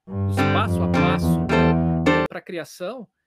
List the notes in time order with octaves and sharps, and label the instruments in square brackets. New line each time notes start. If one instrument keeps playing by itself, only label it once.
[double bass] G2
[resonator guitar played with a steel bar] D3 G3 C4
[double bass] F2
[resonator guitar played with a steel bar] D3 G3 C4
[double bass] E2
[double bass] E2 [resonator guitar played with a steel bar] G3 D4 A4 C5
[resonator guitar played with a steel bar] G3 D4 A4 C5